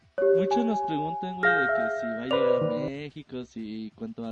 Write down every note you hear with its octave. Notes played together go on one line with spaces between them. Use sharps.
G4 C#5
G#5
G#4 F5 F6 G6 A#6
E5
B4 C5 D5 F7
D#3